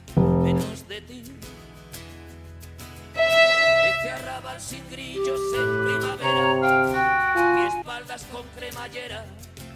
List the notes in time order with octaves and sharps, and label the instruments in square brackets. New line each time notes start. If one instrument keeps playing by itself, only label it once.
[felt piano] F1
[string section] E5
[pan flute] G4
[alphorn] A2 [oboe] B4
[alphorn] C3 [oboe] C#5 [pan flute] A#5
[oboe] F5 [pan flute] G5
[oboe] F#4 [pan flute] G5
[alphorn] F4 [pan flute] G#5